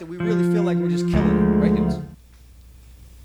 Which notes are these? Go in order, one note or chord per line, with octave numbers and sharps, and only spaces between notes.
F3
D2 G#3